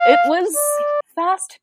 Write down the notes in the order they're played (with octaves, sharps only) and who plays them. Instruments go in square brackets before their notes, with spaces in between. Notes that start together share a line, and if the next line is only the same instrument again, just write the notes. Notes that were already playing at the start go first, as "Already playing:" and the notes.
Already playing: [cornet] F5
D5